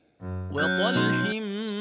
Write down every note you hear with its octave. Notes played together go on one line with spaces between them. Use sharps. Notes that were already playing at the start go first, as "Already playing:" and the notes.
F#2
F#3 C#4 F#6 G6
B2 D#4 C6